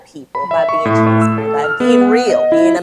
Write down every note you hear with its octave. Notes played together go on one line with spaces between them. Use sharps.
B5
E5
C#6
A2
A2
E6
A4
F6
B3
F#5
D#5
E4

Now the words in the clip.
people by Mhm. being transparent, by Yes. being real, being a